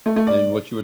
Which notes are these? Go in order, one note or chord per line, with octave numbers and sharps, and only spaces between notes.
A3
A3
D5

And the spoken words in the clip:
and what you were